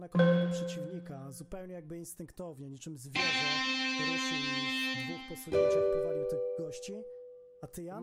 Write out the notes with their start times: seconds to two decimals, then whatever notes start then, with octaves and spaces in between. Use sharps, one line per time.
0.15 F3 C5
3.16 C4 G5
5.52 G4 B4 D5